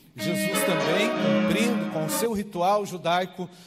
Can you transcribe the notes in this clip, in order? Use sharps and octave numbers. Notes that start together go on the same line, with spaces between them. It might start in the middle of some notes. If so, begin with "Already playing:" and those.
G3 D#4
C4 G#4 B4
A3 F#4 D#5 E5
G#2 C#3 F3 G#3
C4 D4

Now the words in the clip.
Jesus também, cumprindo com o seu ritual judaico,